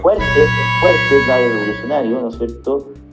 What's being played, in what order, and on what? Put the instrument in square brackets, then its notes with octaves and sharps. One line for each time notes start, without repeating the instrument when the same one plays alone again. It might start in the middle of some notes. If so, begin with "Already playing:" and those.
[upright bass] A#2 F#3 [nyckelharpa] C#5 B5